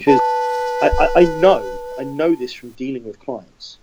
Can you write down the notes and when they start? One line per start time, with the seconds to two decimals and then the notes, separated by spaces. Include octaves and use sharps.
0.07 B4 A5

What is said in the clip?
Because I, I, I know I know this from dealing with clients.